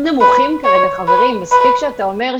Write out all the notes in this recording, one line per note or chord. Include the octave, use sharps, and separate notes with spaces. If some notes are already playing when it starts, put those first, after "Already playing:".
B4
C#5
B4
B4